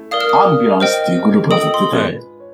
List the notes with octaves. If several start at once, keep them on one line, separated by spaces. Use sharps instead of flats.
A#4 D5 F5 D#6
F6
D#6
C5 D#5 G5 F6
A4 D#5 G5 D#6
C6